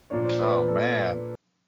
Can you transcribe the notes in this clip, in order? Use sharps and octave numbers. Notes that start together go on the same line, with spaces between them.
A#2 F3 A#3 D4 C#5
C5
B4
A4